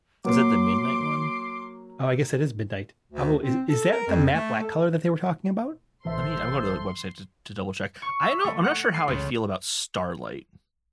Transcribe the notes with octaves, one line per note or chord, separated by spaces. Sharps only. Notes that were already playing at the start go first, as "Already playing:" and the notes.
F#3 A#3 C6 D6
D2
C4
A4
A#4
F2
A3
A4
A1 E3 A4 C5 E5 C6
C#6
E5
A3
F#5
C7
C#2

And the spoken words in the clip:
Is that the midnight one? Oh, I guess that is midnight. Oh, is is that the matte black color that they were talking about? I mean, I'm going to the website to, to double check. I know I'm not sure how I feel about Starlight.